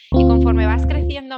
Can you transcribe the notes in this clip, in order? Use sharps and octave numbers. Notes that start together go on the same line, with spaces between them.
D2 C4 F4